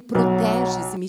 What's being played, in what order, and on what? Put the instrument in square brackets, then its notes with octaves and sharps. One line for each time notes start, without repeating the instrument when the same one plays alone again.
[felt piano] B1 [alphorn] F#3